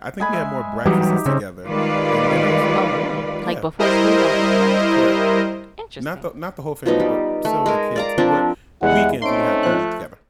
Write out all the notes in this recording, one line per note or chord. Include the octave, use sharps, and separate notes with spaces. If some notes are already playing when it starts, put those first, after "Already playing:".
G#3 G#5 B5
E5
E3 F#3 G3 D#4 G4
C#3 C4
D#3 G3 G#3 F4 B4 D5
G3 E4 A#4 C5 D#5
F3 F#3 B3 D#4
G3
A3
G#3 A#4
D5 F5 A#5
F3 C4 D4
E2 G3 G#3 E4 F#5
A3 C4 C#4 D#4 C6 D7
F3 F#6